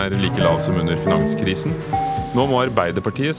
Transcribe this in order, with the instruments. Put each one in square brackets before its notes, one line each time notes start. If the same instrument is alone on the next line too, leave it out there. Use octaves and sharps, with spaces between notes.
[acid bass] B2
[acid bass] D#3 [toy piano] D5
[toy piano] G4 E5
G5